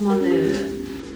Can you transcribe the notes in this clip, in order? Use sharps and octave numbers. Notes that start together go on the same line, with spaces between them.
A#4
C#4
G4